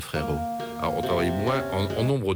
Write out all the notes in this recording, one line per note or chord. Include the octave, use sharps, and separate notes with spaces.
A#3
A#3
C3
C#4
G#3